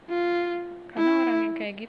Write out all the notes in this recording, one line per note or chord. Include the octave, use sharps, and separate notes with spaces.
F4
E4